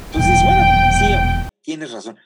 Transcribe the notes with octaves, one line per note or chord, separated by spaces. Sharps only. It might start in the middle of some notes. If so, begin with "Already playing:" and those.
E1 A#2 F#3 G5